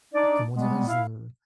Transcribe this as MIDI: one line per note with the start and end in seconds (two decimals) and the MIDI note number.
0.14 0.40 62
0.14 0.40 63
0.14 0.40 74
0.55 0.86 55
0.55 0.86 56
0.55 0.86 59
0.88 1.01 64
0.88 1.01 77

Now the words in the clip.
comment dirais-je,